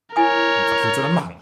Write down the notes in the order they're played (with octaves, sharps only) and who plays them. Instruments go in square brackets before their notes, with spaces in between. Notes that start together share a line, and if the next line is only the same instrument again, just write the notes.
[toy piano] E4 G#5 D#6 [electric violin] A#4 C#5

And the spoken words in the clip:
Und was willst du dann machen?